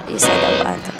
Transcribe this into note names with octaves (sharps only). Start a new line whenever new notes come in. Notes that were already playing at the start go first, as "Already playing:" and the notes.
F2 F#3 B4 C#5 D#5